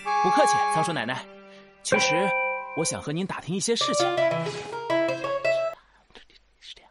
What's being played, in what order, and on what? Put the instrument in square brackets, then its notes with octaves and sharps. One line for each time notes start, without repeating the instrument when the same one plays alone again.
[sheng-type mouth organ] G#4 G#5 C#6 D6
[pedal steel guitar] C5 G5 B5
[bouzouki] D5
F4
E4
E3
G#4
A#4
E4
C5
C#5
E5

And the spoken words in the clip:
不客气，仓鼠奶奶。其实我想和您打听一些事情。